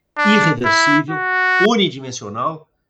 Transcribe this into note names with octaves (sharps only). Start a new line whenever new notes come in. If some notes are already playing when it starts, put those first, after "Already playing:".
D4
E4
F#4